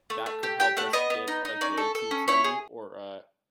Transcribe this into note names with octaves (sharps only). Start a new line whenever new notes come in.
A3
A3
G4
G4 G5
A3 F#5
B3 D#5
B3
D#4
D#4
C#4 D5
A4
A4
C#4
E4 C#5
G#4